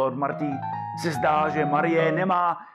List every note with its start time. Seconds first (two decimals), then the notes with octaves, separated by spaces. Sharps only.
0.09 E3
0.30 E3 D#5 F5
0.41 E5 F#5
0.51 A2 F5 G5
0.62 G5 A5
0.72 A2 G#5 A#5
0.94 E3
1.14 F2 F#5 G#5
1.29 F5 G5
1.36 F#3
1.43 E5 F#5
1.57 D#3 E5 F#5
1.78 F#3
1.99 D#3 C#5 D#5